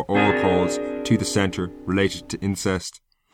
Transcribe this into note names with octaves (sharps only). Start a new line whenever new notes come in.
C4 D4 F#4 G#4 A#4